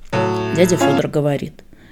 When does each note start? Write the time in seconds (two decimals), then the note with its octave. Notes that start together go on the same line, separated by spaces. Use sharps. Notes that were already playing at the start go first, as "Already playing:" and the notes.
0.13 A2 F#3
0.80 C#4 F4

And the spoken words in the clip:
Дядя Федор говорит.